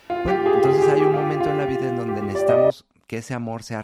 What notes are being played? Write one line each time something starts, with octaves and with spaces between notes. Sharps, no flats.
F4
G4
G#4
G#4
G4
G4
F4
G4
F4
G4
G4
D5
D#5